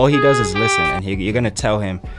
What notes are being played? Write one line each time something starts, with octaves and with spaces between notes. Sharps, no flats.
G#4
G4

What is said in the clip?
all he does is listen, and he, you're gonna tell him